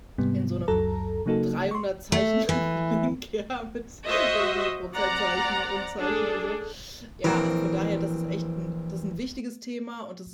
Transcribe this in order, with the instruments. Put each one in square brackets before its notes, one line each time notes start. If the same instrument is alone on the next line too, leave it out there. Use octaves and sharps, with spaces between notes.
[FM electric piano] G#2 C3 G3 B3
C#2 F#2 F#3 A4 A#5
C#3 F#3 A#3 D#4 F#4 A4
C6 C#6
[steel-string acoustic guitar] A3
E3
[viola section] F#4 C5 D#5 E5
C4 D5 F#5 A#5
D4 G#4 A4
[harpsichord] A#1 C4 A#4 [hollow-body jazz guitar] E3